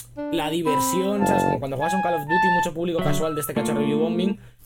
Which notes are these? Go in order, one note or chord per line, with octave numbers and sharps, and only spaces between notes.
D4
C4 B5
F#1 F5 A5
G#5
A5
F#3 E5
E6
A3 A#3 F4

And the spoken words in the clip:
la diversión, ¿sabes? Como cuando juegas a un Call of Duty, mucho Mm. público casual de este cacho review bombing.